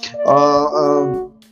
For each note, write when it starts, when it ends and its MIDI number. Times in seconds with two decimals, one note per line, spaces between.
0.15 0.59 74
0.73 1.24 66